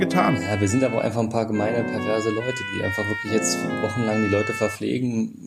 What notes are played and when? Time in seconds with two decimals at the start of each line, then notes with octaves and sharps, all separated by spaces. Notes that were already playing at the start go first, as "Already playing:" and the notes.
Already playing: E3 G#3 C4
0.12 E4
0.40 E4
0.69 A4
1.54 D3 F#3 B3 C5
1.97 C#5
2.40 B4
2.83 A#4
3.25 A#2 F3 G#3 C4 A4
3.68 G#4
4.10 A4